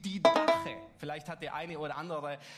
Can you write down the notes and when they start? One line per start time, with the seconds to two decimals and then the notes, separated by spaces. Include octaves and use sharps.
0.25 E4
0.36 D#4
0.48 E4